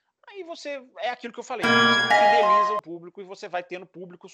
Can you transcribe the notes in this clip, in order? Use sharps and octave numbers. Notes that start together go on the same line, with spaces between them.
B2 A#3 G#6
D#5 F5 G#5 A#6 B6
C6